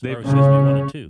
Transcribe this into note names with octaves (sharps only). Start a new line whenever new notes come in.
C#3 C#4